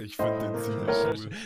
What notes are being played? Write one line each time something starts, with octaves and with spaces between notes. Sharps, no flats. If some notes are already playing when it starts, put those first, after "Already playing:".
A2 C5 D#5
A#3
A2 A#4 C#5